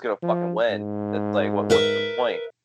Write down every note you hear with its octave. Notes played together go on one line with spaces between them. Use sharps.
F3
G#2
A#4 B4 E5